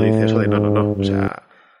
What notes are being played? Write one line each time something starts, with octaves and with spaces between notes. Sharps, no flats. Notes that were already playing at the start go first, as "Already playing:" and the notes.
Already playing: A2
G#2
G2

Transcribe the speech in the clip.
dice eso de no, no, no. O sea,